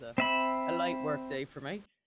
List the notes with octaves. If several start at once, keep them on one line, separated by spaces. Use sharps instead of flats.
C4 E5 B5